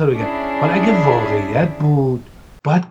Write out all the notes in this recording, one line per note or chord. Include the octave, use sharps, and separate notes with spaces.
C#4 D4 E4 G#4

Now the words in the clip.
ها بگن حالا اگه واقعیت بود باید